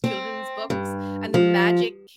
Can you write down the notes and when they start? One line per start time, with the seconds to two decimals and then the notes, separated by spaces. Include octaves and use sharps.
0.04 C4
0.70 G2
1.34 F3